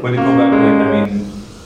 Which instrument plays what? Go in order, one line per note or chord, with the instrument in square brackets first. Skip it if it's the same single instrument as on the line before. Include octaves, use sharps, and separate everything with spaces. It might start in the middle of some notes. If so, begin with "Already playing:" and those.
[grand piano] A#3 [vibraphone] C#4
[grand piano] G#3 [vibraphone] G4
[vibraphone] C#5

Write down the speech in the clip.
But to go back, like, I mean,